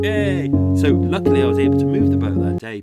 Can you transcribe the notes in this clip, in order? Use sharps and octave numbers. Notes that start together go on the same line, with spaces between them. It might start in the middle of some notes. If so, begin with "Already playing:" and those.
Already playing: F#2 G#4
C#3
F#2
F3
F#2 G#4
C#3
F#2
F3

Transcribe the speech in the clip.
Hey! So luckily I was able to move the boat that day.